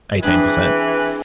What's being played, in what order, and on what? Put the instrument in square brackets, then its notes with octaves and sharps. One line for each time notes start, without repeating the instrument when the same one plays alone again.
[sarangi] E3 [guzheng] C4 D4 G#4 [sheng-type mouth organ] B4 F#6